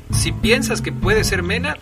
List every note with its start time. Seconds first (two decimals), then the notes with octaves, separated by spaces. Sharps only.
0.10 G#1 C#2 A2
0.43 B1 A3 B3
0.70 C3
1.02 D1 G#1 C#2 G3
1.32 F2